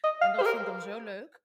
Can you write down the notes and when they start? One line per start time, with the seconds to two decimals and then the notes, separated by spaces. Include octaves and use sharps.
0.04 D#5
0.21 F5
0.38 C5
0.42 G4
0.46 A#4